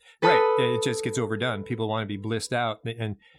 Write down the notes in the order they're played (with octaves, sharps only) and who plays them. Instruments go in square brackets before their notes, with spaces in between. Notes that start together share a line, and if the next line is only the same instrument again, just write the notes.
[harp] A4 B4 A5 B5 D#6 E6